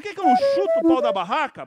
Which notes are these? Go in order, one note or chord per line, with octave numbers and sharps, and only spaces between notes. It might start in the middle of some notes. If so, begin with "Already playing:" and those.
F#5
C#5
E5
E4
D5